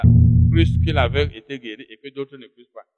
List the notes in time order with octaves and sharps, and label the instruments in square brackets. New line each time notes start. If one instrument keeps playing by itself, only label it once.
[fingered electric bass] F1 E2 A#2